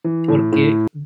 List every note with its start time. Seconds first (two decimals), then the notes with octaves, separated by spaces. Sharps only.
0.04 E3
0.28 A2
0.53 A2